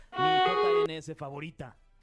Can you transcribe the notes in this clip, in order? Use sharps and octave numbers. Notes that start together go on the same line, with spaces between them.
F#4
G#4